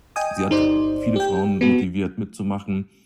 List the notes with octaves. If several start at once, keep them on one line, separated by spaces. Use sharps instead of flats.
D#5 G5 G#5 D#6
G1 D#4 C5 D5
G4 G5
B3 F#4